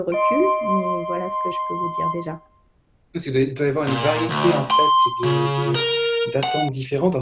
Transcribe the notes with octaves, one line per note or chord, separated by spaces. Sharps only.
D#5 C6 D7
A#2
D2
C6
C#3
A#4
F#5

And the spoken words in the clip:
recul, mais voilà ce que je peux vous dire déjà. Il doit y avoir une variété en fait d'attentes de, différentes.